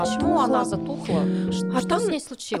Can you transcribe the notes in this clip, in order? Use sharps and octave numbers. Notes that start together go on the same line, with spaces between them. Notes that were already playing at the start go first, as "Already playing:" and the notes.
A3 C5 F#5
C4 D#4 E4 G4
E3
F#3 D4 A#4
A#4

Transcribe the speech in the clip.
почему она затухла? Что, а там, с ней случилось?